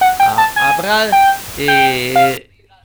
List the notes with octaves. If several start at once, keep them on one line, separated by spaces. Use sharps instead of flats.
F#5
G5
A5
G#5
G5
G5
F5